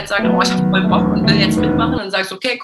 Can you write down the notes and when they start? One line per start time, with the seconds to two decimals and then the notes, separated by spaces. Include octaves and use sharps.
0.19 A3
0.23 F#3 B3
0.57 D#3
0.84 A3
0.90 E1 B3
1.24 D#3 A3
1.57 E1 B3